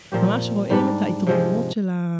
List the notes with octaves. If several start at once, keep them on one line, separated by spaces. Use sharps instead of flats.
A#2 F3 C4 G4
G#2 G3 D4
C3 F3 G#3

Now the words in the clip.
ממש רואים את ההתרוממות של